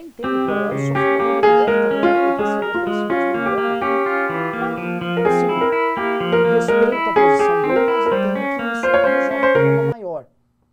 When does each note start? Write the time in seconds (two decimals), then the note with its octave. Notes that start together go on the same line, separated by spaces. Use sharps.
0.24 C4 G4
0.48 G#3
0.71 C#3
0.95 C#4 G4
1.19 A#3 G4
1.43 A#3 G#4
1.67 G#3 A#4
1.91 C#4
2.03 F4
2.15 C#4
2.39 G#3 G#4
2.62 A#4
2.75 F4
2.87 G#3
3.10 C#4 F4
3.34 A#3
3.46 G4
3.58 A#3
3.81 C#4 G4
4.06 F4
4.29 E3
4.53 A#3
4.77 F3
5.01 F3
5.17 A#4
5.25 C4 G#4
5.49 E4
5.61 A#4
5.72 E4
5.97 A#3 G4
6.20 F3
6.32 A#4
6.45 A#3
6.68 G#3 A#4
6.92 E4
7.16 C#4 G#4
7.39 G4 G#4
7.64 C4
7.69 C5
7.76 A#4
7.88 E4
8.06 A#4
8.11 G3 C5
8.35 C#4
8.59 A#3
8.83 F4 C5
8.94 C#5
9.04 C#4 C5
9.31 C#4
9.43 C5
9.55 C#3 A#4